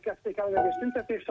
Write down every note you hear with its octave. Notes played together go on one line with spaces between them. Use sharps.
F#5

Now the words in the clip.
kezdték el az egész tüntetést,